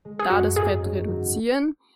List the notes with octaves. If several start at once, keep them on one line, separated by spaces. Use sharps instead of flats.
G#3
G#4
F#2 F#4
G#2 G#4
C#4
F#3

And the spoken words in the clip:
da das Fett reduzieren,